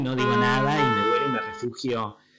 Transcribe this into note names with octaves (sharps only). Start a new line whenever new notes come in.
G#3
A4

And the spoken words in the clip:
no digo nada, y me duele y me refugio